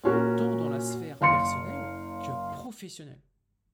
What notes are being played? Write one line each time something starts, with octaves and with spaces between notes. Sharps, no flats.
A#2 C#4 F#4 A#4
F#1 F5 C6 C#7